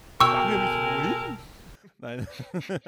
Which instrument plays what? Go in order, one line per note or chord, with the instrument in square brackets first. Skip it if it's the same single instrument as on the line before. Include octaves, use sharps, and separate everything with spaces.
[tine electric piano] B2 [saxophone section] G#3 A4 A#4 [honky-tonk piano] G5 [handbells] C#6 E6